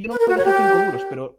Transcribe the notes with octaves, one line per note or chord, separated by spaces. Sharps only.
B4
A#4
F#4
C#5
G4